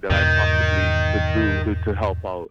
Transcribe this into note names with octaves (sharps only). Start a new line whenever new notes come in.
E2 G#2 B2 D#3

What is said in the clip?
that I possibly could do to, to help out?